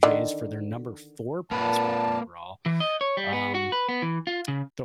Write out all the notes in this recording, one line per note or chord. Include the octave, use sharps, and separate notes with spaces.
D3 D#3
A#2 A#3 B4 A5
E3
D#5
C#5
G3
B3
F#4
B4
B3
E3
F4
C#3